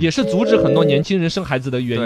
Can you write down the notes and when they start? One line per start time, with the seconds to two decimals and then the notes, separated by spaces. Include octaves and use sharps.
0.20 G#3 A4 C#5
0.44 C#4 E4 C5 D#5
0.68 F#3 A4 C#5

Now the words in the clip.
也是阻止很多年轻人生孩子的原因。